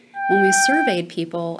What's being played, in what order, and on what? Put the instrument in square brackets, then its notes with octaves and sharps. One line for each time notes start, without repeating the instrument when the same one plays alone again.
[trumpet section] G5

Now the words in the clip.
When we surveyed people,